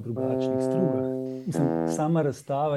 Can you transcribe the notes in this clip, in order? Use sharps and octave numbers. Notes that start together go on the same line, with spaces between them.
C3
E2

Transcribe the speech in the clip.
drugačnih strugah. Mislim, sama razstava